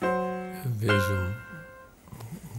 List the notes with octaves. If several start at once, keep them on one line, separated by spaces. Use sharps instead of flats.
F#3 C5
C5 F6 F#6 C7 E7 G7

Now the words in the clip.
Eu vejo um um